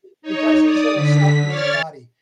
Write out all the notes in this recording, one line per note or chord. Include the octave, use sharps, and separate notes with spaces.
D#4 C#5
D5 D#6
D3 B6
C#5 D5 F6 A6